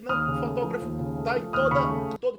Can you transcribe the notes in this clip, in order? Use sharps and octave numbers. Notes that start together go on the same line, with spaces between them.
D#2 D#6 F6
C#3
A3
F3
D#2
C#3
A3
F3
D#2 D#6 F6
C#3 B5 C#6
A3